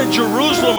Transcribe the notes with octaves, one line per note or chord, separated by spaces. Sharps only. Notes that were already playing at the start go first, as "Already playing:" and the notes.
Already playing: B2 G3 D#4
F4
E4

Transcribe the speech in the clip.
at Jerusalem